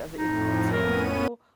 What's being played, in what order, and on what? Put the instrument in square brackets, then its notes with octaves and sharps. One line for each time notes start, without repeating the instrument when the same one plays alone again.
[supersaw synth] F2 A2 [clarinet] D#4
[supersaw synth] B3 C#4 D#7 [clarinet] A#4